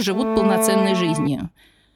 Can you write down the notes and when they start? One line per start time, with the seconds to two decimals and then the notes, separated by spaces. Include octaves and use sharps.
0.13 A3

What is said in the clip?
живут полноценной жизнью.